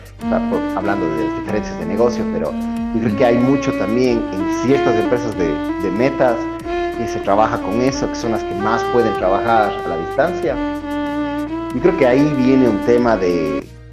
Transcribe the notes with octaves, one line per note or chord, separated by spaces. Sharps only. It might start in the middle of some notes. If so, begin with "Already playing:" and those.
A#3
D4
E4
G3
A3
A#3
C#4
D4
E4
F4
D4
D4
E4
F4
F4
D4
C#4
D4
F4
G4
F4
G4
F4
D4
D4
E4
E4
D4
C#4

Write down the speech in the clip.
O sea, hablando de las diferencias de negocio, pero yo creo que hay mucho también en ciertas empresas de, de, metas que se trabaja con eso, que son las que más pueden trabajar a la distancia. Yo creo que ahí viene un tema de,